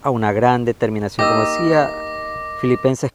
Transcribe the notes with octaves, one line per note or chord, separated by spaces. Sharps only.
A#3 D#4 G4 D#5 D6 E6 A#6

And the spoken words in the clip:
a una gran determinación. Como decía Filipenses